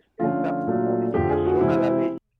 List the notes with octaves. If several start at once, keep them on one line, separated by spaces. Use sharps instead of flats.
D3 F3 A3 C#4 F4
A#2 F#3 A3 D4
F2 D3 F3 A3 G4
G#4
F#4
C3 E3 G#3 C4 E4